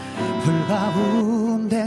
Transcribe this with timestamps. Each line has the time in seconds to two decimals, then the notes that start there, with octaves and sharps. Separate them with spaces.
0.15 A2 F#3 A#3 E4
0.98 F3 A#3 D#4 F#4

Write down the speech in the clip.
불 가운데